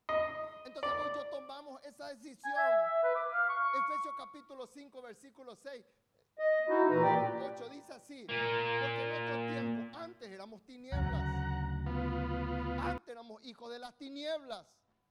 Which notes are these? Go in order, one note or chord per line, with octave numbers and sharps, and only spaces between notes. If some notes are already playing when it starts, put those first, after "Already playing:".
D#5
D5
G#5
E5
E5
B4
D6
F5
C#6
D#5
D#4 E4 F#4
A#2 E3 B4 A#5
A#2 G4 D5 G5
A#2 A#3
D2 C#3 F#3 F#5 A#5
B3 F4